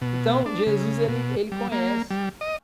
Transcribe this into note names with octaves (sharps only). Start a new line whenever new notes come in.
B2
D4
C#3
B2
G3
A#3
G3
D#5